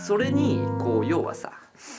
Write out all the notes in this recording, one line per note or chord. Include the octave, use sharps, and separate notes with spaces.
G#2 D#3 F3 A#3 C4 B4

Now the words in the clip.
それにこう要はさ